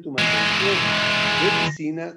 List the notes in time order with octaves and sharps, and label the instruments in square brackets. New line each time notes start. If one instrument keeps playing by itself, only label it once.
[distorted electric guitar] E3 G#3